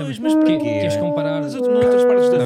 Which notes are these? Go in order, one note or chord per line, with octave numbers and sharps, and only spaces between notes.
D#4
D4
B3